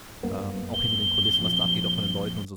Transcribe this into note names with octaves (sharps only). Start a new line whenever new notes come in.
F#2 A#3 B3
G7
A#1 F2